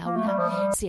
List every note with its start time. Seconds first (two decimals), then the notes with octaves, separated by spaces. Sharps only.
0.05 A#3
0.16 A3
0.27 G3
0.38 F3
0.50 G3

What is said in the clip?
aula, si